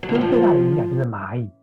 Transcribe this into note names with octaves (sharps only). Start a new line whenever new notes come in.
F#3
D3
A2
F3